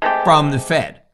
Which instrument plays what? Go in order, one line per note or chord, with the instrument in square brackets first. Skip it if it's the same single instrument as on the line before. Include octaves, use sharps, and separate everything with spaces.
[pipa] G#3 A3 C4 G4